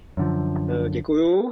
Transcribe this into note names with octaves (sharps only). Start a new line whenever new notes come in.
F#2 D3 F3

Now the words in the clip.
Eh, děkuju.